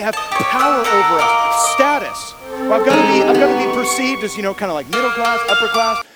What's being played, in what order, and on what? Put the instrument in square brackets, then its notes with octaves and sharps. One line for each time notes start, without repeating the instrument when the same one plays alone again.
[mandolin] D#5 A5
G4 C#5
B3 E6 F#6
A4 A#4 F#5 A#5
F4 A#4 D#5 D6
D#5 D6
[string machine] C4 A4
[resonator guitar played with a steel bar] G#3 D#4 [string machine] G4
[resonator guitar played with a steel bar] B3 [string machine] C#6
[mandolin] A#3
A#3
F5
D6